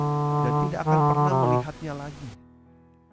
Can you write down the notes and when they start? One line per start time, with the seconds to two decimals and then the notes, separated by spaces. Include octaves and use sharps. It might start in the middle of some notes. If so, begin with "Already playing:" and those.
Already playing: D3
0.85 D#3
0.99 D3
1.14 D3
1.30 C3
1.45 B2